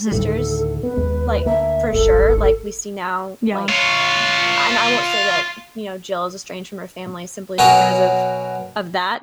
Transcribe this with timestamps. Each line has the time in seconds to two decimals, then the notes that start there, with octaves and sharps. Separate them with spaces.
0.11 D2 A2 D#3 A4
0.83 B3 B4
0.97 D#2 G#3 B3
1.45 D2 A#3 D4 E5
1.92 D#1 G#1 A4
3.69 F4 C#5
7.58 B2 F#3 A#4 C#5 G#5 D#6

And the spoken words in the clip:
sisters, like for sure. Like we see now, Yeah. like, and I won't say that you know Jill is estranged from her family simply because of of that.